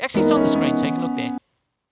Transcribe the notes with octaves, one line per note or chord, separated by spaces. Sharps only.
E3 G#3 B3 D#4 A#4 C#5
C#4
B3